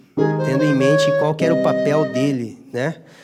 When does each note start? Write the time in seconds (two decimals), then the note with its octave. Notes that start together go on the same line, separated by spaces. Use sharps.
0.17 D#3 G#3 D#4 G4 G#4 A#4
0.38 C5
0.52 C#5
0.58 C5
0.79 C#5
1.40 C3 G3 C4 D#5